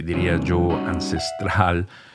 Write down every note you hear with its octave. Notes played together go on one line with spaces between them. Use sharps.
C3 D#3 E3 G3 C#4
G3 C#4 D#4 F#4
E5 F#5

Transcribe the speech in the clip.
diría yo ancestral,